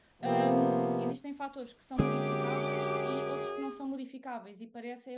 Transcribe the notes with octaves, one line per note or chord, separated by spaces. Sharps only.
C3 F3 A#3 B3
F#2 D3 G#3 C4 G4 G#4 D6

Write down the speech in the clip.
um, existem fatores que são modificáveis e outros que não são modificáveis, e parece, é